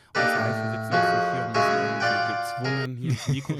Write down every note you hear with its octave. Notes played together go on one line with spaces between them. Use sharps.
A#3 D4 D#4 G4 A4 B4
A2
F2 F3 F#4 G#4
F#2 C#3 G#3 E5 G#5 C#6
F4 D5 F#5 G5
G#4 A#4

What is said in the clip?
Und das heißt, wir sitzen jetzt nicht hier und müssen irgendwie gezwungen hier ins Mikro